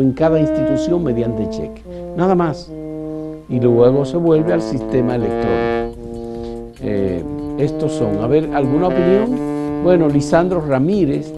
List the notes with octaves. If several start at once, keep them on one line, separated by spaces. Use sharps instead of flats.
D#4
A3
F3
D#3
C3
A2
A2
A#2
A#2
C3
D3
D#3
D3
C3
D3
D#3